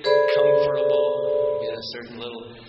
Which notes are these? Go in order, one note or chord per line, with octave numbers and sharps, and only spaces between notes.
G#4 A4 C5 D5 B5